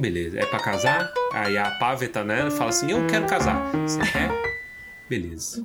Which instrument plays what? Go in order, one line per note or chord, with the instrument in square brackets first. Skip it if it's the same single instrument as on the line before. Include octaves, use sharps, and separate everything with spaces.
[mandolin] C#5
A#5
D5
A5
F#6
B4
C#6
F6
F#5
[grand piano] D4
F4
E3
G4
D2
C#4
D#3
A6
D2
A#4
B6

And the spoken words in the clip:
beleza. É para casar? Aí a Paveta, né? Fala assim: Eu quero casar. Você quer? Beleza.